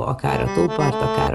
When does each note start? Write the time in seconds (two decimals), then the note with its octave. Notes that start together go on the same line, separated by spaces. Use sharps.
0.23 A3
0.45 G3
0.68 A3
0.79 G3
0.91 A3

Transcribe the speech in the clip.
akár a tópart, akár